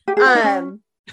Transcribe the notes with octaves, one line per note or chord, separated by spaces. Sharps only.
G4
G#4
F#4
D#4
C#4